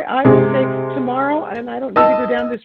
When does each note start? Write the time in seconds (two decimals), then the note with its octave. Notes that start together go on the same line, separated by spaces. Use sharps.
0.25 C3 G#3
1.96 D#5 A5 E6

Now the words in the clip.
I will say tomorrow, and I don't need to go down this